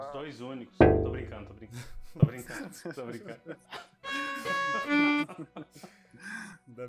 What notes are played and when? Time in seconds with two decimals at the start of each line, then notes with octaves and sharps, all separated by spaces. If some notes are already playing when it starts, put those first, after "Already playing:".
0.81 G1 D2 D#4 G4 G#4 E5
4.05 C#5
4.45 C#5
4.88 D4